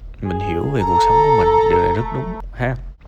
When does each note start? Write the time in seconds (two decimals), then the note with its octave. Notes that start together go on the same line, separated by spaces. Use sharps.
0.25 G#4
0.79 A4 A#5
1.93 A3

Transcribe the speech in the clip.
mình hiểu về cuộc sống của mình. Điều này rất đúng ha.